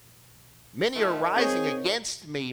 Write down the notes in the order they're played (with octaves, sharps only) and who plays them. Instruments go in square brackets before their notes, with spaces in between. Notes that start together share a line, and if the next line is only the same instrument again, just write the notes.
[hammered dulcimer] D#3 F4 [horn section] F3 A3
[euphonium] C4 [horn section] G#4 [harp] C#5 G6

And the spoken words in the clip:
Many are rising against me.